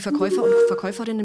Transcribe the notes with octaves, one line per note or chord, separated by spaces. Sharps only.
D4
G4
F#4
A#4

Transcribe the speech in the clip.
Verkäufer und Verkäuferinnen